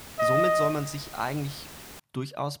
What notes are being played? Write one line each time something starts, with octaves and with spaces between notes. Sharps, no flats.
D#5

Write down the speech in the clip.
somit soll man sich eigentlich durchaus